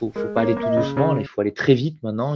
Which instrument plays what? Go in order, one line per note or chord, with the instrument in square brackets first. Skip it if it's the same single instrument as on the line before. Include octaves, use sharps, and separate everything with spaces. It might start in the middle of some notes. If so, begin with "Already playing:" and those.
[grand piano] G#3 [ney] A#4
[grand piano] A#3
[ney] C#5
[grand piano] A#3
[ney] E5
D#5
[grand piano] C#3
C#3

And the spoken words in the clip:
aller tout doucement. il faut aller très vite maintenant.